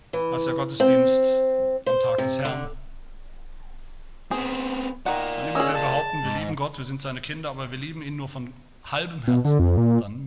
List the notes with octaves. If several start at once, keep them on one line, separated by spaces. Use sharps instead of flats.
E3
C4
C5
C3
D3
B3 C4 G#4
D#3 A#4 D5 F#5
C#4 G#4 D#5 E6
A5
G#2
B2
D3
F2
A#2